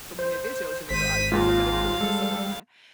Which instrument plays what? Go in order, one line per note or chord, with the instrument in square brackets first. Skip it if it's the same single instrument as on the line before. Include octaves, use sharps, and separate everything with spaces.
[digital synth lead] C5
[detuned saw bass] G#1 [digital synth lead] C5 [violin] B6 D#7
[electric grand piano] D#2 G#2 [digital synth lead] F4 [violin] F5
[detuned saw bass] G3 [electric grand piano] G#3 [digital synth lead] A4